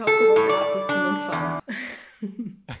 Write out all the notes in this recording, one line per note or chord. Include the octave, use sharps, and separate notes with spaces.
A4
A2
D5
D4
E2